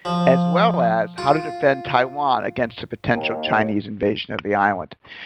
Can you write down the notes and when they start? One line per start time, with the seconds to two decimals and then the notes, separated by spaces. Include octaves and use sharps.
0.05 F3
1.18 F4
3.11 D#2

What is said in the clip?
as well as how to defend Taiwan against a potential Chinese invasion of the island.